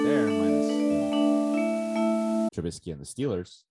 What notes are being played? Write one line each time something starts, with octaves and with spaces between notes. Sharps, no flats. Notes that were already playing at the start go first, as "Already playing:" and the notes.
Already playing: A3 D4 A4
A3 D4 E5
D5
A3 D4 B4
D5
E5
G5
A3 D4 E5
A3 E4 E5
A3 E4 E5